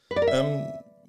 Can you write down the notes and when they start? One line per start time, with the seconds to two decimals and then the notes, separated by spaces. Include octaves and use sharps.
0.11 B4
0.16 D5
0.22 A#4
0.27 E5